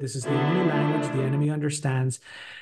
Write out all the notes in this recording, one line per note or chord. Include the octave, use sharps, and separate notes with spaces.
D3 F#3 B3 D4 E4
F3 A3 D4